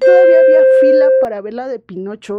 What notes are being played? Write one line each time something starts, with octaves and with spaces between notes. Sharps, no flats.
C5